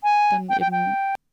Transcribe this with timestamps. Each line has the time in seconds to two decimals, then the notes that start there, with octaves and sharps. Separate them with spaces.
0.04 G#5
0.49 G5
0.61 G5
0.72 G5